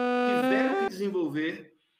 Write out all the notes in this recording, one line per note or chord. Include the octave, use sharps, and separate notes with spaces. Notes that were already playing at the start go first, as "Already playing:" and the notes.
Already playing: B3
C4
G4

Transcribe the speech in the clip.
tiveram que desenvolver